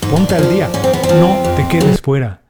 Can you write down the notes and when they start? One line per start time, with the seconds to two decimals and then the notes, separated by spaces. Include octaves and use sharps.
0.02 G#2 D#4
0.16 D4
0.29 C#4
0.39 F3 D4
0.74 G#2 C#4
0.84 C4
0.93 B3
1.03 C4
1.09 F3
1.44 F2
1.80 C#3 F#3